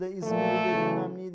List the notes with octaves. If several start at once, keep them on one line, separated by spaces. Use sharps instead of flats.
A#2 F3 A3
E2 C#3 E3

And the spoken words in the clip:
da İzmir'i de bilmem neyi